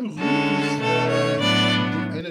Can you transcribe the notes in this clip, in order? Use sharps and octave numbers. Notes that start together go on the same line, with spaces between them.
D3 G#3 C#4 A4
B2 A3 C#4 A4
C#5
A2 F#3 B3 D4 D5